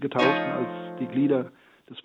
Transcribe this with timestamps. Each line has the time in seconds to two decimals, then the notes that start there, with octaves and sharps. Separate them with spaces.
0.18 F3 A3 D#4 C5 C#5 D#5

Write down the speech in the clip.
Getauften als die Glieder des